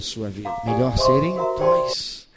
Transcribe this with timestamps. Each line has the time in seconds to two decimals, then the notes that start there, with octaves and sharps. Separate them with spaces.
0.45 F5 A#5 D6
0.67 G4 A4 D5 G#5
0.97 A4 C5 D#5 E5 C6 C#6
1.36 F#4 A#4 E5 A#5
1.59 G4 C5 D5 G5 A5 C6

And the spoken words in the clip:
sua vida. Melhor serem dois.